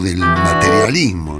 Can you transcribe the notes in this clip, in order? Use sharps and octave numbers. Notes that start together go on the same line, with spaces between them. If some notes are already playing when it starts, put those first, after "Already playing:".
E3 G4
E3 F#4
D4
A3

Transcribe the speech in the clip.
del materialismo,